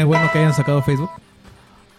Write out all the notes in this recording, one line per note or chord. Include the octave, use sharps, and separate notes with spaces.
E5 B5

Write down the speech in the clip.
es bueno que hayan sacado Facebook.